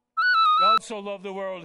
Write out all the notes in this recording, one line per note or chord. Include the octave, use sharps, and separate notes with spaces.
E6
F#6
E6
D#6
E6